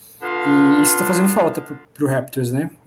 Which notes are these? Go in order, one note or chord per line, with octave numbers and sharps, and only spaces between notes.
D3 B3 F4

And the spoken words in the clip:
E isso está fazendo falta para o Raptors, né?